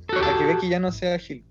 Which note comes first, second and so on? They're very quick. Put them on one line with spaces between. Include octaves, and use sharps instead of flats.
A4 F#4 C#5 G4 A5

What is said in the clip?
a que Becky ya no sea ágil.